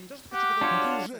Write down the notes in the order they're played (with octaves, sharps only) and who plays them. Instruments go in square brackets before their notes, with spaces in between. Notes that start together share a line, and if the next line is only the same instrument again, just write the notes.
[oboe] G4 [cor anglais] F#5
[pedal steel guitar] D4 F#4 C#5 [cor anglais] F4